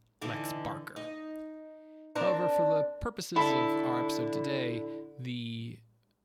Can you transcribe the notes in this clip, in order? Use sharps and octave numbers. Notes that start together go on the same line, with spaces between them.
D3 E3 D#4
D#4
C4 D4 A#4
D3 E4 A4 B5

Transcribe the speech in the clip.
Lex Barker. However, for the purposes of our episode today, the